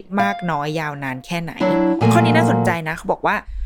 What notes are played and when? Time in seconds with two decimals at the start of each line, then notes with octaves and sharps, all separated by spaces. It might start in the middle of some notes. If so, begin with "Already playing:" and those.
0.19 F5
1.60 F#3 D4 E4
2.01 A#2 F3 F#3 A3 A#3 G#5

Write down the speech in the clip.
มากน้อยยาวนานแค่ไหนข้อนี้น่าสนใจนะเขาบอกว่า